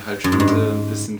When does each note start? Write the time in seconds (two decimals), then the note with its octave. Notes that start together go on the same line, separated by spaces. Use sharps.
0.24 F#2
0.32 G#2
0.40 G2
0.48 G#2